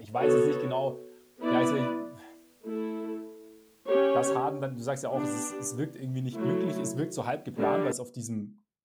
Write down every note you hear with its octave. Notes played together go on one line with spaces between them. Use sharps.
B3 F#4 A4 C#5
B3 E4 B4 D5
A3 E4 A4
C#4 G4 C#5
B3 D4 G4
F#3 A3 E4
D3 G3 D4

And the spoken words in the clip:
Ich weiß jetzt nicht genau, gleichzeitig, das Harden dann, du sagst ja auch, es, ist, es wirkt irgendwie nicht glücklich, es wirkt so halb geplant, weil es auf diesem